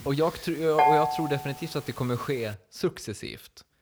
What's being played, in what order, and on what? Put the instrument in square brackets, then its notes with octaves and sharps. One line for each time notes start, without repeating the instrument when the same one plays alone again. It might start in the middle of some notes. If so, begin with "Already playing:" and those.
[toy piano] D5 F#5 A5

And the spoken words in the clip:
och, jag, och jag tror definitivt att det kommer ske successivt.